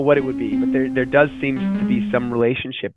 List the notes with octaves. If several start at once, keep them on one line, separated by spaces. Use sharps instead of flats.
C#4
C4
G3
G#3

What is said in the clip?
what it would be but there there does seems to be some relationship